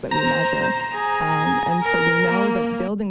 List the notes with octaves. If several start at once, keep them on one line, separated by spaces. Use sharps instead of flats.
C5 A#5
G#4
A#4
A#3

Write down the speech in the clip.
that we measure um, and so we know that building